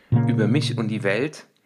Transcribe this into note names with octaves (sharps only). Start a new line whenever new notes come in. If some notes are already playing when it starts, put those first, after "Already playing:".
A#2 C#3 A#3